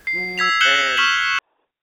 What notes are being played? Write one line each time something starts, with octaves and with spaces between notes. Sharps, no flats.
C7
E6 G#6 B6 F7
F#6 G6 C#7 E7 F#7 G7
C#6 F6 B6 E7 F#7